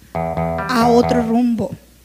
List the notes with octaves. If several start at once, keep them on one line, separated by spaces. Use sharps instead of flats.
E2
E2
G3
E2
E2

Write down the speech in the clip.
a otro rumbo.